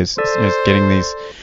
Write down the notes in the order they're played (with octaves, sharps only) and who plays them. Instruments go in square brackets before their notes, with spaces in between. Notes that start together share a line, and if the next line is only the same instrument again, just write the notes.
[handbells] A4 D5 [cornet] C5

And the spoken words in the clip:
Is, you know, getting these